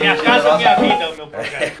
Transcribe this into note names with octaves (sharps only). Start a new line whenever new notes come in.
F3 A#4
G#3 B3 D4
F3 G#5
F#5
G#3 B3 D4 F5
G#5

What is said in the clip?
Minha casa, generosa minha tua. vida é o meu projeto.